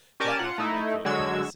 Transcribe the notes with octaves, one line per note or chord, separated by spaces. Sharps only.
C#4 G4 A#4 D5 G#5 A5
F4 F#5
A3 D#4 E4
D3 F#3 G#3 F#4 E6 G#6